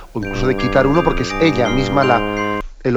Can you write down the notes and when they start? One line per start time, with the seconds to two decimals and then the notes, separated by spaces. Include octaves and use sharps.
0.22 G2 G6 D7 F7
0.58 D6 G#6 C7 F7
0.94 F2 D#6 G6 D7 F7
1.29 G2 G#5 D#6 A#6 D7
1.65 F6 C7 G7
2.00 G#2 C6 G6 D7 F7
2.37 C6 G6 C7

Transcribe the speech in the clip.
o incluso de quitar uno porque es ella misma la, el